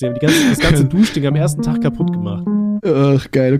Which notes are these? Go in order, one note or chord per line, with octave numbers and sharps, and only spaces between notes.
D5
D4
D3
A#3
F3
G#3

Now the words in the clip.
Die haben die ganze, das ganze Duschding am ersten Tag kaputt gemacht. Ach, geil.